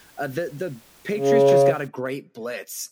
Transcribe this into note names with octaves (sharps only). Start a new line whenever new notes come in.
C#3